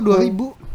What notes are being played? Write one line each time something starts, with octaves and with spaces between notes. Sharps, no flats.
F#3